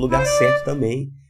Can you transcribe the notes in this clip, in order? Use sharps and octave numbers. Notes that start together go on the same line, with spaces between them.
E4
C5
D5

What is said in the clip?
lugar certo também.